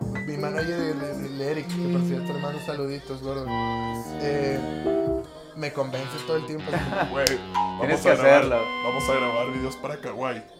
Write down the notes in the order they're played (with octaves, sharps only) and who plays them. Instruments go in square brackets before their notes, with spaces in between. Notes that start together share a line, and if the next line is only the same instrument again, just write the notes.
[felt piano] D#1
B6
G3
G6
C#4
D5
C2
[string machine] F3
A#5
A5
[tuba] A#2 [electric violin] G5 B5
[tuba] D#2 [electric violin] D#4 F#5
[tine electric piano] E4 G4 E5
[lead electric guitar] B2
F#2
[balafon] G#5 A#5 B5
[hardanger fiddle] B3 C6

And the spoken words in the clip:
mi manager, el, el Eric, que por cierto hermano, saluditos, gordo, eh, me convence todo el tiempo, así como, güey, Tienes Vamos que a grabar- hacerlo. Vamos a grabar videos para Kawaii.